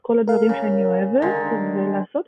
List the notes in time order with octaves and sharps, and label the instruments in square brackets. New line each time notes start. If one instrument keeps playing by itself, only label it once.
[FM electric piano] A#4 F5
[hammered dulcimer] C#3
D3 D#3 G#3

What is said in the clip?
כל הדברים שאני אוהבת ולעשות